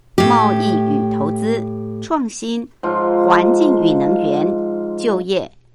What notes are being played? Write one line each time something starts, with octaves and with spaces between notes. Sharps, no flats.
A2 G4
G#2 F3 F4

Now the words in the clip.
贸易与投资、创新。环境与能源、就业、